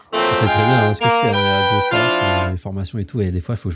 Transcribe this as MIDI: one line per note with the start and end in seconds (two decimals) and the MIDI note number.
0.13 0.44 46
0.13 0.44 53
0.13 0.44 54
0.13 0.44 57
0.13 0.44 60
0.45 0.87 56
0.45 0.87 65
0.45 0.87 79
1.01 1.32 58
1.33 1.86 71
1.33 1.86 79
1.91 2.44 53
1.91 2.44 62
1.91 2.44 64
1.91 2.44 65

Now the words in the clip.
tu sais très bien hein, ce que je fais. hein. Il y a deux euh, les formations et tout, et des fois, il faut que